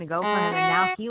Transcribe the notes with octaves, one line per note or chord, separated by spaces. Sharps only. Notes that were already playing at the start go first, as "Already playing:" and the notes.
G#3
F#4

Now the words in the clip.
to go for him and now he